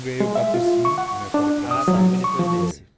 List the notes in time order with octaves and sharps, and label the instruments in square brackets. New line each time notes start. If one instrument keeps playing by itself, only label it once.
[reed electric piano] G#3
E5
F4
C#6
F#5
D4
D#6
F#3
C#6
F3